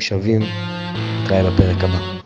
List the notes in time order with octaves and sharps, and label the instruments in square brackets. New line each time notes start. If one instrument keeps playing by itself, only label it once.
[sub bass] G#2
[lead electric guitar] F3
[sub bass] A2 [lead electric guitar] E3 A3
[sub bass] F#2
[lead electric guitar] F#3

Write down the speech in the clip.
שווים. נתראה בפרק הבא.